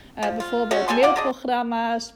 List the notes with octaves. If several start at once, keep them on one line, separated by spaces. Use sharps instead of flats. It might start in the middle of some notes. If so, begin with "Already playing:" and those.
F3
F4
G#3 A3 C#4 F#4
G3 A4 G#5 C6
F4 D5 F#5
G#3 D4 D#5